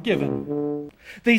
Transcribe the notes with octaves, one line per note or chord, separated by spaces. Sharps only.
C#2
D3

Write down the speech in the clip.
given. They